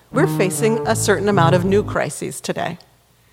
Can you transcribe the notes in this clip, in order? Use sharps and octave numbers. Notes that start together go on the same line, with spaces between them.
D#3
D3
A1
C#3
G#1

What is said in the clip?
We're facing a certain amount of new crises today.